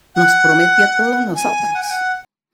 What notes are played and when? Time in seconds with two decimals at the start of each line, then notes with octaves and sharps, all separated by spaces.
0.15 F#5
1.35 G#5
1.74 F#5
1.82 G#5
1.90 F#5